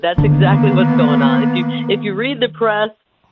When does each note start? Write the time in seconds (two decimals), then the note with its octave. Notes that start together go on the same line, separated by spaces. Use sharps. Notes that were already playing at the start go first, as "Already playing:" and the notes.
0.18 D3 D#3 A#3 B3